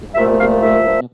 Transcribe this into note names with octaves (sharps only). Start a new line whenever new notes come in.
C2 A#2 F3 A3 E5
F5
E5
A#2 F3